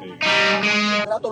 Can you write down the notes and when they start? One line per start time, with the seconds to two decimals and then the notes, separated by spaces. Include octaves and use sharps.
0.23 G3 D#4
0.63 G#3